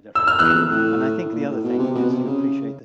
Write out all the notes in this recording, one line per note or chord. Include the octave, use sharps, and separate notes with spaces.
E6
F6
E2 E6 F#6
F2
A2
A#2
A2
B2
C3
B2
C3
C#3